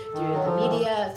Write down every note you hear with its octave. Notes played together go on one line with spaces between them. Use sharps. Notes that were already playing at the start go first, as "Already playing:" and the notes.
Already playing: A4
D#3
F#3
F3
D#3
E3